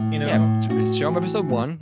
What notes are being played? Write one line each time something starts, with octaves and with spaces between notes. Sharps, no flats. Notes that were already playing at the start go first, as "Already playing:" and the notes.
Already playing: A2
A2
A2 F#4
E3
A2